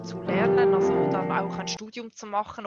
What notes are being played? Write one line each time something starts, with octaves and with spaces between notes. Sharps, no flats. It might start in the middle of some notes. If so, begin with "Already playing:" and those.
Already playing: A2 F3 A#3
A2 F3 G3 A#3
C3 F3 A#3 D4 G4